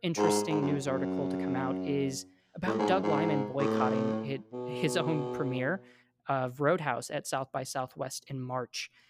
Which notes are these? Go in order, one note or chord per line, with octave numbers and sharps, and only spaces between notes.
G#2
G#2
F#2
F#2
A2
G#2
F#2
G#2
A2
B2